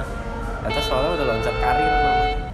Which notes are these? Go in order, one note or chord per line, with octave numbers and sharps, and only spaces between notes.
A4
F#5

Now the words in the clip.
kan. Eta soalnya udah loncat karir namanya